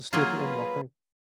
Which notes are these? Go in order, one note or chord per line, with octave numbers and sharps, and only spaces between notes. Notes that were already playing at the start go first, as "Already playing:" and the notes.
F#3 A#3 F4 G#4 A#5
B4